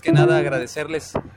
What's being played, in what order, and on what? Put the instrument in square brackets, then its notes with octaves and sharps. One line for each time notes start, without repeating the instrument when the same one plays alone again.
[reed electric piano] E4
D3
F4